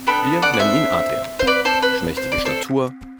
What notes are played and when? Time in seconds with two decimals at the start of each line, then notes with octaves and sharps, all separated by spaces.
0.07 B3 D4 A4 G5 B5
0.42 D5 F#5
0.54 D5
0.60 C5 E5
1.39 C5
1.47 B4 D5
1.65 A4 C5
1.82 B4
2.17 C5
2.32 D5
2.45 A4 C5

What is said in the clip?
Wir nennen ihn Adrian. Schmächtige Statur,